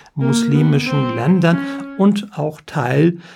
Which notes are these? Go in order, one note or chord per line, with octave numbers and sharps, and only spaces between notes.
A#3
B3
C4
C#4